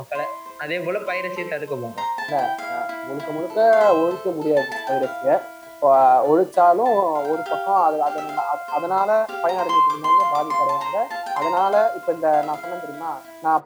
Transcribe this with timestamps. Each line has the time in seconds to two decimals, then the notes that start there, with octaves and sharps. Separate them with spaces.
0.15 E4 C6
0.45 C5
0.76 E4
1.07 C5
1.36 A4
1.67 C5
1.97 C5 A#5
2.18 A5
2.28 E4
2.38 G5
2.58 E4 F5
2.89 E4
3.20 E4
3.50 A4
3.73 F5
3.80 C5 E5
4.11 A4
4.41 A4
4.57 A5
4.72 E4 A5
4.87 G5
5.02 E4 F5
5.33 E4
5.63 E4
5.94 E4
6.24 D5
6.54 E4
6.85 E4 A5
7.15 A#4 F5
7.25 G5
7.33 F5
7.46 G4 F5
7.76 G4
8.06 G4 F5
8.18 E5
8.29 F5
8.37 C5
8.68 C5
8.98 C5
9.28 G4 F5
9.49 A#5
9.58 C5
9.69 C6
9.90 C5 D6
10.04 C6
10.20 F4 C6
10.35 D6
10.50 F4 C6
10.69 A5
10.81 C5 A#5
11.10 F4 A5
11.26 G5
11.36 C6
11.41 C5 A#5
11.57 G5
11.72 F4 F5
12.03 C5
12.33 E4 F5
12.43 E5
12.53 F5
12.63 E4
12.94 E4
13.24 E4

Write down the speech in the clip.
மக்களை. அதே போல பைரசியை தடுக்க பார்க்கணும் இல்ல முழுக்க முழுக்க ஒழிக்க முடியாது பைரசிய ஒழிச்சாலும் ஒரு பக்கம் அது அதனால பயனடைஞ்சிட்டு இருந்தவங்க பாதிப்படைவாங்க. அதனால இப்ப இந்த நான் சொன்னேன் தெரியுமா? நான்